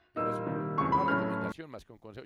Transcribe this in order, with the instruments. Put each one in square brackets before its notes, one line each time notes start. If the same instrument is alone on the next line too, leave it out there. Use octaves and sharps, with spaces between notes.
[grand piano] A#2 G3 A#3 D#4 E6
C3 D#3 G3 A#3
F2 C#3 E3 G#3 C#6
B5
A2 F#3 A3 C#4 F6